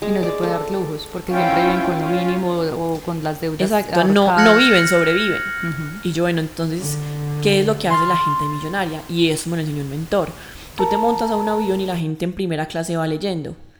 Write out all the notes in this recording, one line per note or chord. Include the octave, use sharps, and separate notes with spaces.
G#3
D5
A4
C4 C#4 E4 F4 G5
C#4 F4
F6 F#6 G#6 A#6 C#7 F#7
D3
C6 F6 A6
A#4 A5 A#5